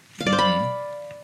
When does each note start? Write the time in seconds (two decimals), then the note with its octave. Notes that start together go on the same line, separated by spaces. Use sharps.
0.20 F5
0.26 D5
0.32 C5
0.38 B5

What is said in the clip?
Mhm.